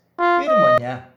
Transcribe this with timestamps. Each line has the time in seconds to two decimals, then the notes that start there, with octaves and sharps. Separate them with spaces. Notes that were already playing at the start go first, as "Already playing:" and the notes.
0.19 F4
0.48 D#5